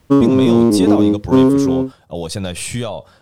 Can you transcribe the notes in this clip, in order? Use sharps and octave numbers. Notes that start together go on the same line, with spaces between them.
C#3
A#2
C3
A#2
G#2
F#2
G#2
G#2
C3
C#3
C3